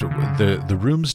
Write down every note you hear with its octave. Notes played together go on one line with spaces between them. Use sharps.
C#3
D3
C#3
D3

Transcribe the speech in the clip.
the the rooms